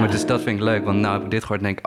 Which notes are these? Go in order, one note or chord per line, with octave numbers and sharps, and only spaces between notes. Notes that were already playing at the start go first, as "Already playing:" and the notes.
Already playing: A#2 F3 A3 D#4 F#4
C#3 A3 D#4 F#4